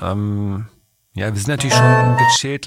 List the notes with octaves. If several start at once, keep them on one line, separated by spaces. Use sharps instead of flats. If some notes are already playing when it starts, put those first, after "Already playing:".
C#3
B2 A3 C5 D#5 A5
A#5